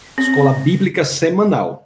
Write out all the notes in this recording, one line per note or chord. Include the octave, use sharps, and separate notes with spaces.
C4